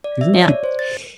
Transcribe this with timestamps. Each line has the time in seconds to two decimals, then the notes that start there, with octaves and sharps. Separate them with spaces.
0.04 D5
0.21 E5
0.34 C#5
0.48 D5
0.64 C5
0.79 A6